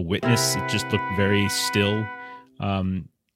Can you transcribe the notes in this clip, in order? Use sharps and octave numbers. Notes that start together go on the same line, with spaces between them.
C3 E4 A#4 B4 F#5 B5